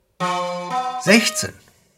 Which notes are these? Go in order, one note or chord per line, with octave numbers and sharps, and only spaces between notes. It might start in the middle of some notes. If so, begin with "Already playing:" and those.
F3
B3
D#5